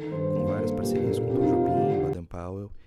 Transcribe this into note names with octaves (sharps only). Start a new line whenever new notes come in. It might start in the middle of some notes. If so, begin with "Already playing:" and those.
Already playing: D#3 A4
G2 C5
A#3 C5
A#3 A4
A#2 G4
A#4
A#2 A4
C3 G4
F4
D#4
C3 F4
F4
D3 G4